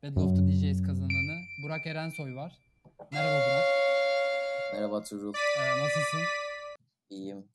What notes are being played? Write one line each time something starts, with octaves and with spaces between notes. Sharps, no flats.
F#2
D7
C#5 F5
D5 B6 D#7